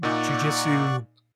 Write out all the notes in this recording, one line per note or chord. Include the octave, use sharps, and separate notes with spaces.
A#2 D#4 D5 F#5 C#6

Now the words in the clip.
jujitsu